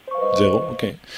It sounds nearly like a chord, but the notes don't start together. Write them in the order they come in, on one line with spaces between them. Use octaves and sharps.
C5 C#6 F5 B4 D#5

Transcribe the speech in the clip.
Zéro, OK.